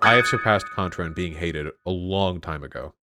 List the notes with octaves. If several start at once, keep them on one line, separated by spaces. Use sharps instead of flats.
D#6 F#6 G#6 A6 C#7 D#7